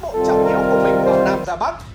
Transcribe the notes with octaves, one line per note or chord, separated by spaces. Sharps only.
C3 D#3 G3 C4 F4 A4
A#4
C5